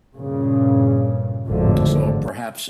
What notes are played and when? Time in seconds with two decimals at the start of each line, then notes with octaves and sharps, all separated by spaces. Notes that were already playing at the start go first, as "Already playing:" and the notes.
0.16 G2 A#2 C#3
1.47 G#1 F2 A2 D3 F3